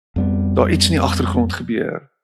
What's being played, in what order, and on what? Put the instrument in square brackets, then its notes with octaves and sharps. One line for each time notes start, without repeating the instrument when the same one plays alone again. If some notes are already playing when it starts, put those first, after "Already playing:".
[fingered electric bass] F2 G3 B3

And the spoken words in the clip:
daar iets in die agtergrond gebeur.